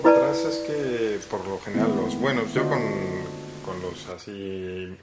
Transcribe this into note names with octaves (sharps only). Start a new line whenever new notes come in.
E4 B4 D5 A5
D#3 G#3 A3 B3 C4 E4
D3 D4 F4 F#4 C5 D#5